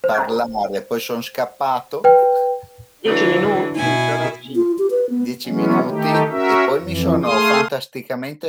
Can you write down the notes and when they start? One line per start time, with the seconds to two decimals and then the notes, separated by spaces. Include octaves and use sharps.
0.04 C5
2.04 B4 G5
3.06 D3 E3 F#3 D4
3.76 B2 E4 G#5
4.56 F4
4.78 G4
4.91 B4
5.10 B3
5.46 E3 F#3 G#3 B3 C#4
5.87 D#3 A3 D#4 G4
6.30 C#4 F#4 A#4 E5
6.82 F2 E3
7.23 A3 G#4 F5 C6 D#6